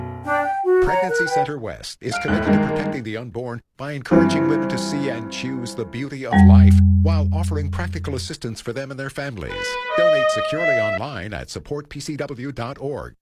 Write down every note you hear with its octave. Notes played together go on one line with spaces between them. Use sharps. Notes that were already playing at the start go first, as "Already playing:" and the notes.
D4 D5 G5
G5
F#4
C#5 F#5 A#5
A#4 F#6
B4 G5
F5 F6 D7
D#2 A2 F#6
G2 D#3 G#3 A#3
G2 E3 F3 C4
F2 G3 F#5
B4
D#5
E5